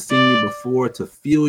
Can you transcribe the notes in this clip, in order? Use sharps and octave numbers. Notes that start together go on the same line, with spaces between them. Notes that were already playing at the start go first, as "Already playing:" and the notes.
D5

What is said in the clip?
seen you before, to feel